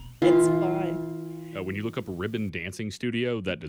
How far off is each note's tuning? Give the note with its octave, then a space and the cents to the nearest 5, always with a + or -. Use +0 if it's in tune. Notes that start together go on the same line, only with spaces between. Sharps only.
E3 -30 F4 +0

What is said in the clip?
it's fine. Uh, when you look up Ribbon Dancing Studio, that Mm-hmm.